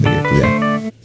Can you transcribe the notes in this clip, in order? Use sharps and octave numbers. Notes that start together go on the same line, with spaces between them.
D3 A4
B4
A3 C5
D5